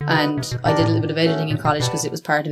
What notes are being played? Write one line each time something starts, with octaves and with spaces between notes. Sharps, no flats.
D3
C#3 D#4 F#4 B4 D#5
C3
B2
A#2 D4 G4 A#4 D5
A2
A3 C#4 F#4
A#2
B2
B2 G4 B4 D5 F#5 A5